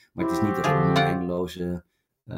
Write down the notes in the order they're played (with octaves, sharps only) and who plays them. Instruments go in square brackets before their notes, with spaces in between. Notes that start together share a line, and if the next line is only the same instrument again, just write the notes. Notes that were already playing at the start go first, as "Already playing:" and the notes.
[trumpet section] C4 F#4 G4 [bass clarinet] E4
[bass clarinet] D3 [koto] F3 F4 G#4
[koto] F4 D5 F#5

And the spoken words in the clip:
Maar het is niet dat er dan een eindeloze